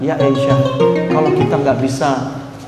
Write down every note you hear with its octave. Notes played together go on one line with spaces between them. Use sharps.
C3 C#5
C#5
C3 C#5
C5
F3 A#4
D#4
C3 F4
F#4
A#2 G#4
A#2